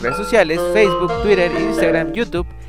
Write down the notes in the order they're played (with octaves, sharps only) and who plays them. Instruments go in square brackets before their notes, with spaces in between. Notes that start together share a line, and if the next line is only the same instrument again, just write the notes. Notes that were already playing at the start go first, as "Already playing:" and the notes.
[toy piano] B4 A5
[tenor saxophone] F3
[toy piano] A#4 C6
[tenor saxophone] A#3
[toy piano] E4 G4 E5
E4 D5 D#5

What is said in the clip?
redes sociales, Facebook, Twitter, Instagram, YouTube,